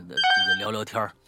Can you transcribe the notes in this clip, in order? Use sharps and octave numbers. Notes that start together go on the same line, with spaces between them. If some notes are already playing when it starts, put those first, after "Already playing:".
G6
F#5
G6